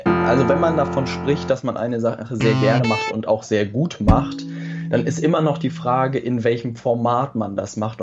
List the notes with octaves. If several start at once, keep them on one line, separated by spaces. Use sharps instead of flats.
F1 F3
C3
A4
E3 C#4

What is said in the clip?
also wenn man davon spricht, dass man eine Sache sehr gerne macht und auch sehr gut macht, dann ist immer noch die Frage, in welchem Format man das macht.